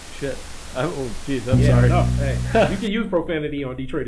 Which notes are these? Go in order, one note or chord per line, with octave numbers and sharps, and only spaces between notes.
B1 B2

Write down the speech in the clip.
Shit. I, oh, jeez, I'm yeah, sorry. No, hey, you can use profanity on Detroit.